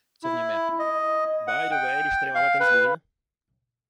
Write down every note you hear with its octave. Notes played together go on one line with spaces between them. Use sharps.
E4
D#5
F#5
G5
F5
B4